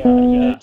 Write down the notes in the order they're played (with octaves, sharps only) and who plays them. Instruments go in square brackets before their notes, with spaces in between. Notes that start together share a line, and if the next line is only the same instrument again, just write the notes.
[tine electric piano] B3